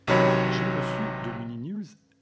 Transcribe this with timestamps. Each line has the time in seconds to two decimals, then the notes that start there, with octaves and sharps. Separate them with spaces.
0.07 A1 C3 D#3 F#3 C#5 B5